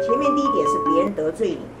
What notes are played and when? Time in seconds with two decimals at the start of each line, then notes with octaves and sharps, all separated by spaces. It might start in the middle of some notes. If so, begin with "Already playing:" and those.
Already playing: G4 C#5
0.09 C#6
0.25 D4 D6
0.45 C#6
0.55 A4
0.66 C#6
0.86 D4 C#6